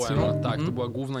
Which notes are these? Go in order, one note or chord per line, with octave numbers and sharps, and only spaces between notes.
G#2 D3 B3 G4 D5 D#5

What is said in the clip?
zacząłem. Tak, Mhm. to była główna